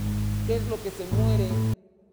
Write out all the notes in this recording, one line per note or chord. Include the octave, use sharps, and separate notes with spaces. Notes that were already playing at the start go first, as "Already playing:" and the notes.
Already playing: G#1 G#2
A1 A2
A2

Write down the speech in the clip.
¿Qué es lo que se muere